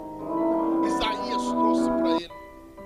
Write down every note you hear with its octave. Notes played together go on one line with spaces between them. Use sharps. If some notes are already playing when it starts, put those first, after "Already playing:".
Already playing: G#2 D#3
F#2 C#3 E3 G3 G#3
A3
A#3
F#2 C#3 E3 G3 A#3
B3
C4
B2 G3 B3
B2 G3 B3
G2 E3 G3
G2 E3 G3 C#4